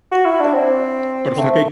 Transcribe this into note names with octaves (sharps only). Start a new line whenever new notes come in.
F#4
E4
D4
C4
A3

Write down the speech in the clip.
Perfecto.